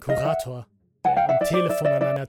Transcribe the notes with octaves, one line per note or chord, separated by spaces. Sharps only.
D#5 F5
E5 F#5
F#5 G#5
F5 G5
E5 F#5
D5 E5
C5 D5
D5 E5
D5 E5
D5 E5